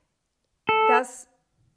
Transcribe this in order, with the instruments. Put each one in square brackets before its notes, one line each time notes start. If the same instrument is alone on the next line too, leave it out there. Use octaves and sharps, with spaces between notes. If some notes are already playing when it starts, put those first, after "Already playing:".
[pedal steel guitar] A4